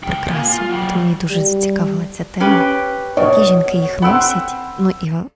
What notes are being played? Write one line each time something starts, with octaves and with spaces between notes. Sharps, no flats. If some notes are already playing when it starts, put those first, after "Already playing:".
C#2 G5
A#3 G#5
F4
F#3 G5
G3
C#4 G4 B4
B2 C#5
C4 F#5 B5 E6